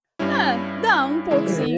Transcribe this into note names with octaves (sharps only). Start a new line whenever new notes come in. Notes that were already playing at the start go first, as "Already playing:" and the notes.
G2 G3 C#4 E4
C#3 E3 G#3 E4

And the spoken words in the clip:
É, dá um pouco, sim.